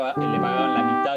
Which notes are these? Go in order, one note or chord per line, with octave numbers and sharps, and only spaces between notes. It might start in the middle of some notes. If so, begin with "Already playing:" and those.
D3 G4
F#3
D#4
B3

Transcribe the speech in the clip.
le pagaban la mitad